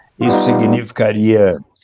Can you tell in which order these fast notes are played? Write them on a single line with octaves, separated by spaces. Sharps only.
F4 B3 G3 D#4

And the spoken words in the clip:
isso significaria